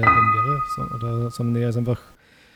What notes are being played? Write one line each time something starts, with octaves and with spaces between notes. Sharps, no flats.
D#6 B6